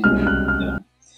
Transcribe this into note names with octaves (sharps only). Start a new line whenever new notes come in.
C2 B2 G#3 C#4 F6
F#6
F6